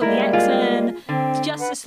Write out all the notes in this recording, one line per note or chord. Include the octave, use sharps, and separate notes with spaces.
G3 G#3 A#3 E4 A#4
F4 G#4
D3 C4
B4 F#5